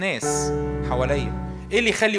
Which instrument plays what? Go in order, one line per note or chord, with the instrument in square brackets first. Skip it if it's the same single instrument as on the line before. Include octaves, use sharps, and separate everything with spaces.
[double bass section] C2 F#3 [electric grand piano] D3 A4 F#5